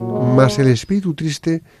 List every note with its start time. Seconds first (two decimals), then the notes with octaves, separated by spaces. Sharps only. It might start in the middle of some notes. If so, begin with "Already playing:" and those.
Already playing: A#2 F#3
0.10 G#3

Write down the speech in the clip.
mas el espíritu triste